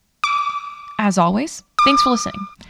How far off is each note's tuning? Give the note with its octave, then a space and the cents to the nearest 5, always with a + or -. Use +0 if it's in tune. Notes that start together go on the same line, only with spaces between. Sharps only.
D6 -20
D6 +35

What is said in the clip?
As always, thanks for listening.